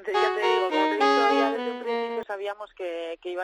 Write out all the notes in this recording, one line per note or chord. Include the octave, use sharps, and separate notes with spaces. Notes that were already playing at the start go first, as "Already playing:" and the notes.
F#4 G#4
F#4 A#4
D#4 A#4
C#4 G#4
C#4
B3
A#3